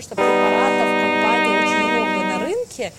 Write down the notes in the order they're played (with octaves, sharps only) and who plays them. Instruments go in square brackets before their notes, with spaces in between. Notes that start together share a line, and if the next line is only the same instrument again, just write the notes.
[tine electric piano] G3 B3 [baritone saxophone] D#4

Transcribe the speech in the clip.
что препаратов компании очень много на рынке.